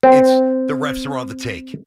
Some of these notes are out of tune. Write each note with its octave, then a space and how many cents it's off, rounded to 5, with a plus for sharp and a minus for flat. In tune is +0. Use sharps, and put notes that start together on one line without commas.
C4 -10